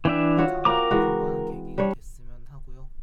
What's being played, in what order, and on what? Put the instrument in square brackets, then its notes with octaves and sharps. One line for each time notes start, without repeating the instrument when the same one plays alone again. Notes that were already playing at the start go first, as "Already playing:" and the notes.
[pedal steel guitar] E3 D4 E5 [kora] G5
[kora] F4 F#4 C#5
[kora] C4 F4 F#4 [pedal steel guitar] A#4 A#5 D6
[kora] E3 G#3 F#4
G3 D4 C#5